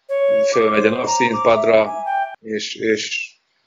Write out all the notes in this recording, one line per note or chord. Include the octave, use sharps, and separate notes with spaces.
C#5
D6
C5
A#5
D6
E5
G#5
G5